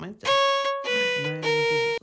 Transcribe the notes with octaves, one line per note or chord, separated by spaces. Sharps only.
C#5
B4
A#4